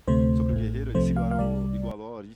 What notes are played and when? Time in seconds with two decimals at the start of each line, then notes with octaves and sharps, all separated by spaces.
0.08 D2 C3 A3 C5
0.51 A1 A2 A3
0.95 C2 C3 F3 A3 C5
1.16 F5
1.31 F5
1.38 C2 C3 G3 D5